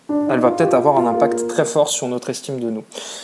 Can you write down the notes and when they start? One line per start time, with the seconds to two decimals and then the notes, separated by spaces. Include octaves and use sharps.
0.09 D4
0.27 D#4
0.45 F4
0.63 G4
0.97 F4
1.14 A#3
1.32 A#3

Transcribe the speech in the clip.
elle va peut-être avoir un impact très fort sur notre estime de nous.